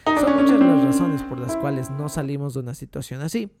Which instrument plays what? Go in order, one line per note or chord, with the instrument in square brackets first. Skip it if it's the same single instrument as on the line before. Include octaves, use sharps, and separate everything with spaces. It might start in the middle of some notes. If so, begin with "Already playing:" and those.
[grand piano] D#4
D4
C#4
C#4
D4
C4
E4